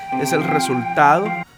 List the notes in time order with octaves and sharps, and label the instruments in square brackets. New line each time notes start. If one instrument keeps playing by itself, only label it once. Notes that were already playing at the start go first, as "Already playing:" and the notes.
Already playing: [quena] G5
[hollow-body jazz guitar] C3
F3
F3